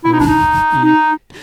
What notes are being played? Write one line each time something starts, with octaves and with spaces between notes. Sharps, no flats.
E4
D#4
D4
D#4
D#4